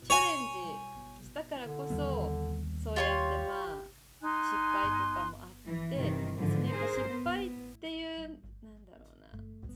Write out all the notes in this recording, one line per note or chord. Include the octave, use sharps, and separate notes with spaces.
C#5 G#5
D3
D#2 G3 B3
F4 G4 C#5 C6
D#4 G#5 C6 F#6
E3
G2 C3 D#3 E3
G#2 D3 E3 F3
G#4 A#4 C5
B3